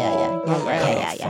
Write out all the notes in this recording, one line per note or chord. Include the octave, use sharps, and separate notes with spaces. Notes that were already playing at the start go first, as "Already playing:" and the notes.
Already playing: E4
C#5
D5
B4
A#5
C#5